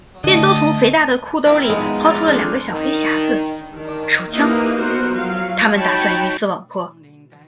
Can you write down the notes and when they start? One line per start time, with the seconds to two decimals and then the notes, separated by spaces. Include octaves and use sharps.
0.24 D3 A3 D#5 A5
1.45 C4 E4 A#4 E5
1.69 F3 G#3 B3 D#4
2.04 F4 D5 A#5
2.27 F2 D4 G#4
2.70 D#3
3.73 D#3
4.32 A#3 D#4 E4 G4 B4
4.75 B3 F#4 A#4 C5
5.09 F3 F#3 F5
5.73 D#4 F#4 C#5 G5 A5 B5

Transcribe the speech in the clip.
便都从肥大的裤兜里掏出了两个小黑匣子、手枪，他们打算鱼死网破。